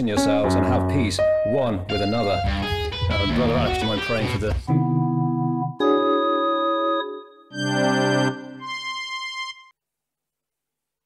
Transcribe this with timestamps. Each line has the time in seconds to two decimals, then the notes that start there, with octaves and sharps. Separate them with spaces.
0.17 C#4
0.44 F#2
1.19 D#5
1.90 F5
2.45 G2
2.63 G#4
2.93 B4
3.11 E4
3.30 D#2
3.65 F#4
3.81 B4
3.98 G4
4.20 B2
4.68 C3 D#3 B3 E4
5.80 D4 E4 F#4 G#4 C#5 D#6
7.53 C3 G3 D4 G6
8.61 C6